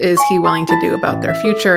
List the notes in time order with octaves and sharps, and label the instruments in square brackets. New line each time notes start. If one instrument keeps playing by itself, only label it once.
[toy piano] G#5 C#6
[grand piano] A5 C6
[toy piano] E4 [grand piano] A5 B5 A6
[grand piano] A1
E5
[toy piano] A4